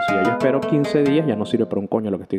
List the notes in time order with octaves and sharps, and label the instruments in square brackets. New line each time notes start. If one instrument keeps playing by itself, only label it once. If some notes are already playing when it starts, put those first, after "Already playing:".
Already playing: [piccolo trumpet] F5
[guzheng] G#3
B3
A3
A3
G#3
F3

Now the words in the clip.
Si ya yo espero 15 días, ya no sirve para un coño lo que estoy